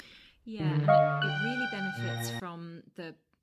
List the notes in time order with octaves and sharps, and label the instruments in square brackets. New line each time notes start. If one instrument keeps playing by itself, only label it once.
[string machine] D3 [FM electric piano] D#3
[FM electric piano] D#5 F5 C#6
[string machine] G5 [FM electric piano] F#6
[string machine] A#2 A#6